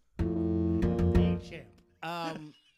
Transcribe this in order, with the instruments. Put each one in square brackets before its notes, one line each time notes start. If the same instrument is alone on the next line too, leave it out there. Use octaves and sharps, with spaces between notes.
[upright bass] F2 [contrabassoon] A2
[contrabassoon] A2
[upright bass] F2 [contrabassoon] A#2
[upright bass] F2
F2